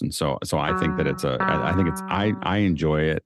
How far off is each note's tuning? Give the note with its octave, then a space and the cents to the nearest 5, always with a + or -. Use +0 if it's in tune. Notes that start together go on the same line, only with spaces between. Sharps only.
F#3 +5
F#3 +45